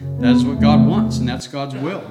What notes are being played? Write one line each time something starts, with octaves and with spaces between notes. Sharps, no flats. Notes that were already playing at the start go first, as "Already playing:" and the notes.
Already playing: F#2 C#3
B3
E2 C3 A3